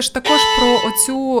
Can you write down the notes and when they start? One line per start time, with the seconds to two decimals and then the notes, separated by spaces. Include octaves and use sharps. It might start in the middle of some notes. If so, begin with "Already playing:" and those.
0.24 A4 B5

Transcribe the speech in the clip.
ж також про оцю